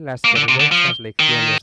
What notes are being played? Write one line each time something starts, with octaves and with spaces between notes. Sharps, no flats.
A#3
D3
C3
D3
F3
D#3